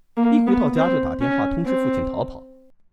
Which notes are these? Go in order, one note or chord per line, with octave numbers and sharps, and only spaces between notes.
A#3
B3
C4
C#4
C4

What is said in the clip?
一回到家就打电话通知父亲逃跑。